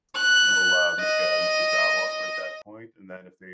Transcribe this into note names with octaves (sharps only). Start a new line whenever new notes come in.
F#6
D#5